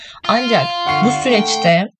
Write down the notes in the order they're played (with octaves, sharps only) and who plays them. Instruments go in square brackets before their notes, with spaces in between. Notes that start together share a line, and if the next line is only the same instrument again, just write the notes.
[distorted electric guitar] F4
[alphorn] D3 [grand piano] F#5 C#6 C7
[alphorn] A3 [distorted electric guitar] G5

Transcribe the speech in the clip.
Ancak bu süreçte